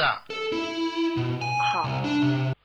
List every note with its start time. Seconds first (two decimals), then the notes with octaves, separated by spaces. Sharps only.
0.30 A4
0.52 E4
1.17 B2
1.41 G#5
1.84 C2
2.04 D4
2.22 C3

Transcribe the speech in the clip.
啊好，